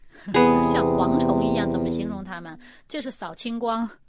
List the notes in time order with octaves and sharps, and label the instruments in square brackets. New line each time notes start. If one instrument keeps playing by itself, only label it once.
[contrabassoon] E2 [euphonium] C3 [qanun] B3 G#4